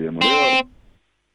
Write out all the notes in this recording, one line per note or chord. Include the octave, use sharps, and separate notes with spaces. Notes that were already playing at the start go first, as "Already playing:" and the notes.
C4